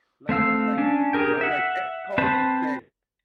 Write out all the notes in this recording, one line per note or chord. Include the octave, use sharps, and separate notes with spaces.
A3 C4 F5 E6
C#4 D4
G4 G#4 A#4 G5
E5 F#5
C4 B4 C5 A5 B5